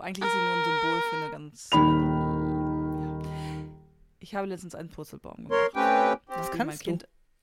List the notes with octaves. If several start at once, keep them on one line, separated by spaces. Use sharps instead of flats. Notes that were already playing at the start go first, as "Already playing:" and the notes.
A#4
D#1 D#3 B5 F7
A#4 C#5 C6
A3 C4 C#4 G4 B4 G5
C4 G4